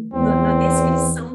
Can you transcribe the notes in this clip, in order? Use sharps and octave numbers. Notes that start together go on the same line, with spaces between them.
E2 C4